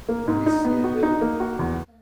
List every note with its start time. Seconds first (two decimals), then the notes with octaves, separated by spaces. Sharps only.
0.09 A#3
0.28 G#2
0.46 D#4
0.65 B3
0.84 F#4
1.03 D#4
1.21 A#3
1.40 F#4
1.59 E2